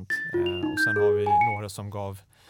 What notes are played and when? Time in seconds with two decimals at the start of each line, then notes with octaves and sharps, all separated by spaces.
0.10 A6
0.34 F4
0.46 F7
0.63 D#4
0.77 G6
0.96 G#4
1.26 G#5
1.41 C#7